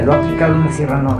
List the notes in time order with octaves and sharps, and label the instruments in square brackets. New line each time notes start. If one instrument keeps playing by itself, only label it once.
[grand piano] E4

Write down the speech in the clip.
Lo he aplicado en la Sierra,